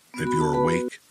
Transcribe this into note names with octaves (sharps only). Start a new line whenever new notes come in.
B3 F#4
B5
A5
B4 B5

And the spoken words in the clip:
If you're awake,